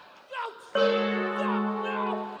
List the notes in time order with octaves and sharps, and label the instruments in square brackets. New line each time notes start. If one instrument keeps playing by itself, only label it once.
[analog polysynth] G#3 F#4 A4 [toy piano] A#4 C#5